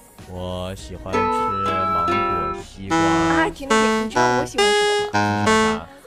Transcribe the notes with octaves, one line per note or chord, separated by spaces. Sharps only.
B3 A4 B4 E6
G#3 E4
G3 C4 F4
E3
A3
B2
G#4
G#2
A3